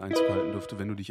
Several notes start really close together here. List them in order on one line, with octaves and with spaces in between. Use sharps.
E4 D#5 B4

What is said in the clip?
Einzug halten dürfte, wenn du dich